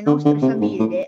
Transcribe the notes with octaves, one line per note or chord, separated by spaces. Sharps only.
D3
D3
C3
G#2
A2